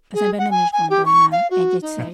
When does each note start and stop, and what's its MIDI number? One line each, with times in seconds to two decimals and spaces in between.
0.14 0.31 68
0.38 0.49 78
0.51 0.68 80
0.73 0.89 80
0.90 1.02 67
1.06 1.26 85
1.32 1.47 77
1.51 1.77 66
1.82 2.07 63